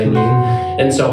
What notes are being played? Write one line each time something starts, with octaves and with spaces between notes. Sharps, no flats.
F#4 C5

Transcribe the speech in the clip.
I mean? And so